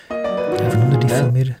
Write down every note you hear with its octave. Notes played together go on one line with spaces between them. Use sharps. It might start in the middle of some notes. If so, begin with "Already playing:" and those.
A#3 D#5
F#3 D5
B4
D#3 F#4
F#3 F4
A#2
G#4
A#2
B4